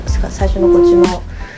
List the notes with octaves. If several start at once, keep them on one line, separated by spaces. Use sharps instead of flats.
F4